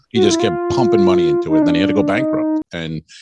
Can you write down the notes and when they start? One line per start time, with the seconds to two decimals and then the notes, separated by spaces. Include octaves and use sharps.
0.15 F#4
0.23 F4
0.31 E4
0.40 F4
1.49 D#4
1.62 D4
2.15 D#4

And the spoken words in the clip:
He just kept pumping money into it. And then he had to go bankrupt and